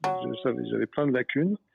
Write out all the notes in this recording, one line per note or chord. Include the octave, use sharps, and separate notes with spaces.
F#3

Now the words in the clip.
j'avais plein de lacunes.